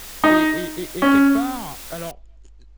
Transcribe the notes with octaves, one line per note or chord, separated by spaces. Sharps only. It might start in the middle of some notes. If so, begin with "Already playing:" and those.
D#4
C#4